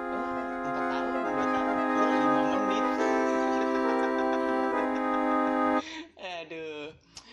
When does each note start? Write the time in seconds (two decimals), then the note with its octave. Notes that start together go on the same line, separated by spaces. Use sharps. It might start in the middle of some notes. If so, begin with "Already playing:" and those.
Already playing: C4 F4 G#4
0.36 E5
0.51 F#5
0.66 F5
0.80 F#5
1.14 E5
1.23 C4 D#4 G#4 F5
1.38 F#5
1.46 G#5
1.52 G5
1.67 F5
1.77 E5
1.88 D#5
1.99 D#5
2.11 D#5
2.53 C#5
2.68 C5
2.83 B4
2.97 C4 E4 G4 A4
3.84 A#4
4.71 C4 D#4 G#4 B4